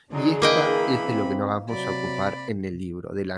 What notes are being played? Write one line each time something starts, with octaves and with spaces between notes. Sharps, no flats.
D3 F#3 D4 D#4 G#4
E3 A#3 A#4 D#5 G5 B5
C4
C3 F#3 D5 B5